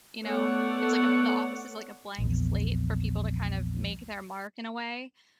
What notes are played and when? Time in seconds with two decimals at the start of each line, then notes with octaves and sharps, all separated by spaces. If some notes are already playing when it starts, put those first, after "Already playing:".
0.24 A3 B3 C#5 D5 F#5
2.18 A#1 E2